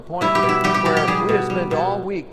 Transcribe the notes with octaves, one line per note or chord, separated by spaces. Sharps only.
G3 E4
G4
B2
E4
G3 G4
G4
B2 G4
G4
G3 G#4
B2
G3
B2